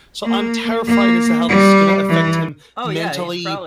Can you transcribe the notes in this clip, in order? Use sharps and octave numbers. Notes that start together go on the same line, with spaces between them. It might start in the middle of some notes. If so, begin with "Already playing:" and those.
A#3
A#3
G3
E3